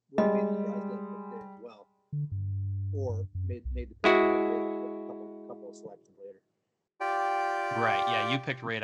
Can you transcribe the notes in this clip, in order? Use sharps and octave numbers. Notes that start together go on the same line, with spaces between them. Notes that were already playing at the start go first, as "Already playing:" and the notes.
G3 G#3 D#5
D3
G2
G2
F#2
B1
G#3 E4 F#4
F4 G4 D5 G5